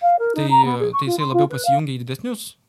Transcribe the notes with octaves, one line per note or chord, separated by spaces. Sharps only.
F5
A#4
D#4
A#5
B3
G#4
C#6
F4
C6
F4
B4
F5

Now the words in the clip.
Tai, tai jisai labiau pasijungia į didesnius,